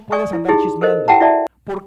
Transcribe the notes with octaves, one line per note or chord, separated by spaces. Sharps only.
D5 G#5 C#6 D#6
E4
D#4 E4 G4 G#4
A4 A#4 C5 D#5
E4 G4 F#5 G5 A5 A#5
E4 F#4 D5 E5 A5